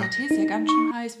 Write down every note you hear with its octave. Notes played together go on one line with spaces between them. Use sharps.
A#6
D#4
C#6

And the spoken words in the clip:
Der Tee ist ja ganz schön heiß.